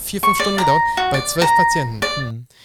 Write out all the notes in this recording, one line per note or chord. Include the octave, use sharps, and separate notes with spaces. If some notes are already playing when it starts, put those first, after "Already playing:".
C#6
D5
A#5
F#4
D5
A#5
D5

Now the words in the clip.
vier, fünf Stunden gedauert bei zwölf Patienten. Mhm.